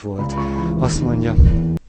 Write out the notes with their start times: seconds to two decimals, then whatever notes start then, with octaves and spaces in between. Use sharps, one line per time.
0.18 C#2 B5
0.32 B5
0.37 C#2 C#6
0.56 E3 B5
0.75 D#2
0.94 D#3
1.13 D#2
1.32 E2
1.51 E2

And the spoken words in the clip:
volt. Azt mondja,